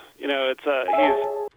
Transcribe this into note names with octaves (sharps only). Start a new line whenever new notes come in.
G#5
E5
C#5
A5
G#4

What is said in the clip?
You know, it's uh, he's